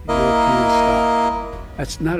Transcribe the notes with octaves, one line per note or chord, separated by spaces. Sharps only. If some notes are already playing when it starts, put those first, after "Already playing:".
A#3 E4 A#4 D#5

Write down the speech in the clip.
European stock. That's not